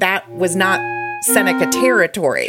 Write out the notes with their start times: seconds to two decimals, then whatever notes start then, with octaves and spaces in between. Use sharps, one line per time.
0.25 A#2
0.64 G#5
1.28 C4 A#4
1.73 F4